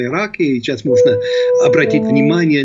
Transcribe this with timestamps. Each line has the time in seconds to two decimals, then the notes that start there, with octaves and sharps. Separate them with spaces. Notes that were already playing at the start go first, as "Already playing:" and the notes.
0.88 B4
1.83 A3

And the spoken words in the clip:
Ираке, и сейчас можно обратить внимание